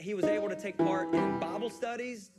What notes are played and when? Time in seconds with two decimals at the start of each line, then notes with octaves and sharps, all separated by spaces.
0.23 D#4
0.79 E3
1.13 E3 G3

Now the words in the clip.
he was able to take part in Bible studies